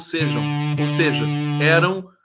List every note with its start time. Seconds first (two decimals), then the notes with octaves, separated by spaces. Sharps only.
0.20 D3
0.78 D3